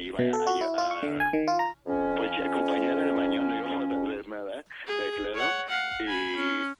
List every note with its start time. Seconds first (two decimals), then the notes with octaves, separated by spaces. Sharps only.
0.19 B2
0.33 A4
0.47 F#4
0.61 E4
0.78 F4
0.91 C#6
1.03 D3
1.20 G#5
1.33 D#3
1.48 F4
1.59 A#5
1.87 F2 C#4
4.87 G#4
5.35 C#5 F#5
5.69 F5 F#5
6.07 G#5 B5
6.37 C#4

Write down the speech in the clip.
iba a, a- pues sí, acompañar al baño, no íbamos a hacer nada, te aclaro. Y,